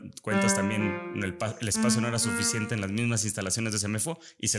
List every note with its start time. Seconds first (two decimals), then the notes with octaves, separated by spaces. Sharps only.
0.31 G3
0.79 F3
1.75 A3
2.22 A#3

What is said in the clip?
cuentas también el, espacio no era suficiente en las mismas instalaciones de CEMEFO y se